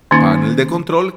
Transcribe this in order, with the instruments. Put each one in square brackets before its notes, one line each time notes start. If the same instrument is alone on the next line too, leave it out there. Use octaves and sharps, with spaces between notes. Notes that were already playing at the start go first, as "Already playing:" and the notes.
[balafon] D#3 A#3 C#4 D#4